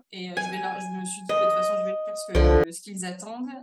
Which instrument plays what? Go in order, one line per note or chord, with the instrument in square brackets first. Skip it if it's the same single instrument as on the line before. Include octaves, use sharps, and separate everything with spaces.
[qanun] G#5
D#5
[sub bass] C2 [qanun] D3 F3